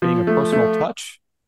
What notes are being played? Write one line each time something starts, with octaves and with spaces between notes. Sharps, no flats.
F3
A3
A3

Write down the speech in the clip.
being a personal touch